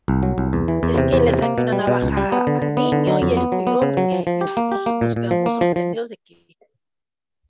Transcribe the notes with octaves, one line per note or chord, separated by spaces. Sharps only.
C2
F#3
C2
E2
E3
E2
C3
E2
C3
A#3
B2
G3
B2
C#2
G3
B3
D3
D3
B3
D3
F#3
F2
B3
F#3
B3
C#3
F#3
F3
F3
G4
A#3
G4
A#3
A#2
A#2
F3
A#3
F3
F3